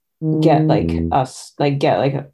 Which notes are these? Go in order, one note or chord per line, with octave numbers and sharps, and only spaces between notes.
D#3
E2